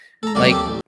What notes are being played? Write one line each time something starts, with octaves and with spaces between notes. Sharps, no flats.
A4 A#5
D2 C3 F#3 A#3 D5
G4 A4
A1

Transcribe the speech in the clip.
mm-hmm. like